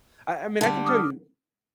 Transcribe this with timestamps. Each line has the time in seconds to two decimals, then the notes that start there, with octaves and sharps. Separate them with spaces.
0.61 D3 G3
0.85 D6 D#6 F6